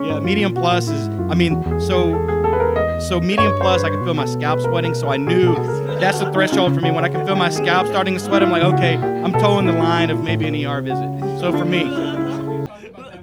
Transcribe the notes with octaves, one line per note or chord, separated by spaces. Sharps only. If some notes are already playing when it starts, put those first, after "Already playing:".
Already playing: C#4
G#2
F#2 F4
A#2
B2 F#4
A#2
A2 E4
G#2
F#2 F4
F2
E2 F#4
E2
G#4
F2
G#4
E2
A4
G#4
A4
B4
A#4
D#5
G2 C#5
F#2 C5
B4
G2
B2
A4
B4
A#4
A#4
A4
B2 G#4
B2 A4
B2
A#4
C#3
D3 B4
A4
F#4
G4
D#4
C#3 F4
C#3
C#3 F#4
C#3
D3 F#4
D3 G4
D#3
D3 G#4
A2 G#4
G#2
G2
G#2
E4
F4
D3
C#3 F#4
C3
B2
A#2 G4
B2 A4
B2
A#2 E4
F4
E4
F4
A2
A#2
B2
C3
C#3 F#4
G4
E4
D3 F4
F4
C#3
E4
E4
A4